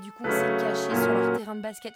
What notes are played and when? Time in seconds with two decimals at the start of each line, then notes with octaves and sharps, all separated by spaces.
0.24 C#3 F#3 A3 C#4 A4 B4
0.91 A#2 F#3 A#3 C#4